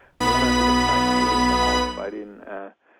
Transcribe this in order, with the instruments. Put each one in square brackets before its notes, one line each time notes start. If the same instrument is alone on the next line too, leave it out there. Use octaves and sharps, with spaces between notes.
[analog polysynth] B1 B3 B5 B6